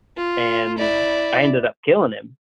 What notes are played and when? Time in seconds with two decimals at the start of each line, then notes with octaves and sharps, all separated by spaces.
0.16 F4
0.78 E4 D5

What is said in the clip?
and I ended up killing him.